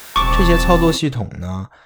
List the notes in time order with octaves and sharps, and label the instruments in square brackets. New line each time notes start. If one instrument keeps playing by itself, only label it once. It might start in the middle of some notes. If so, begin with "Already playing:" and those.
[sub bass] D#1 [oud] F2 C3 [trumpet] A5 [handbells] C#6 D6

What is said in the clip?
这些操作系统呢，